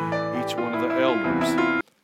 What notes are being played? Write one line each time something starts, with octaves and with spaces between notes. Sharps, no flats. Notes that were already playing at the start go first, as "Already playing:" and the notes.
Already playing: A2 E3 B4
D5
G4
F4
E4
E4
F4
E2 C3 E3 E4
E4
F4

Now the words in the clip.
each one of the elders